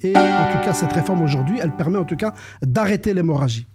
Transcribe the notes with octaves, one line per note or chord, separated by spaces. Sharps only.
G3 D4 F#4 G5 F6